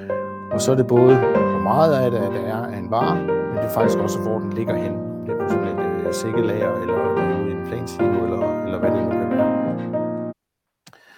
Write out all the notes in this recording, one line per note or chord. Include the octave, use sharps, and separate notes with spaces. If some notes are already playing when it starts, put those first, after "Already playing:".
Already playing: G2 G3
C5
A#2 G3 D#5
F4
G4
A#4
G2 G3 C5
A#2 G3
F2 D#3 G3 G4
A#4
D#5
A#4
G2 F3 C5
A#2 F3 D#4
A#4
G4
G2 F3 F4
G4
C5
A#2 F3 A#4
C5
A#4
G4
A#4
F2 F3 G4
A#2 G3 F4
D#4
A#2 G3 D#4
F4
C4
D#4
A#2 F3
D#4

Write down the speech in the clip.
Og så er det både, hvor meget af det der er af en vare, men det er faktisk også, hvor den ligger hen, om det er på sådan et øh, sækkelager, eller det er ude i en plansilo, eller, eller hvad det nu kan være.